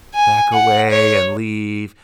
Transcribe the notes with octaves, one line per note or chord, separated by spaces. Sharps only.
G#5
F#5
C#5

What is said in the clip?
back away and leave.